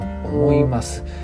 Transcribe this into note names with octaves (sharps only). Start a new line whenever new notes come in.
D3